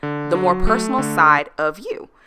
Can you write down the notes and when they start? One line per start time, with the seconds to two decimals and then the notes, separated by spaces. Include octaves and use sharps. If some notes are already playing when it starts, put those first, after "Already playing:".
0.03 D3
0.35 F#3
0.67 A3
0.98 D3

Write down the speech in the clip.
the more personal side of you.